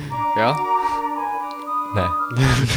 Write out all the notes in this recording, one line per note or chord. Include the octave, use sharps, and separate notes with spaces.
D4 A#5 D6
D4
F#4
A#4
D4
A#4
B4 G#5 B5
D4
A#5 D6
D4
D4 B5 D#6
B4
D4
D4 D6 F6
D4
D#6 F#6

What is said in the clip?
jo? Ne.